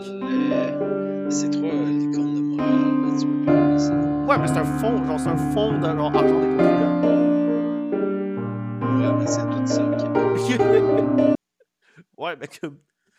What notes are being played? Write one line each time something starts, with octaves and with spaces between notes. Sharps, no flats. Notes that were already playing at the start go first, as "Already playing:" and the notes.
Already playing: G3
C4
D3
D4
G3
D3
D3
D3
D3 C4 D#4
D3
D2 D4 F4
D2
D2 C4 D#4
C3
D2
D2
C3 D#4 G4
F3 D4 F4
A#3 D4
A#3
G3
A#2
A#2 C4
D4
A#2 D4
C4
A#3 D4
D4
A#2 G4 A#4
C2 D#4 G4
D4
C3
D4